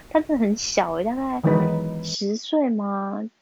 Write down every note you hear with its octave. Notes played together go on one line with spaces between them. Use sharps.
D#3 E3 F#3 G#3 D#4 B4